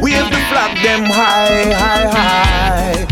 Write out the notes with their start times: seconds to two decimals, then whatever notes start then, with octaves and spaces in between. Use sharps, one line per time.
0.11 G#3
0.31 E2
0.76 B3 E4
1.06 E5
1.71 E5
2.15 E2 G#4